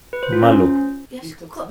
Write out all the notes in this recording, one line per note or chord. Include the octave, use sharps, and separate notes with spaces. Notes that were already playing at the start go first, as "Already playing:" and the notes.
B4
C5
F4
C#4
C5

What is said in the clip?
מה לא? יש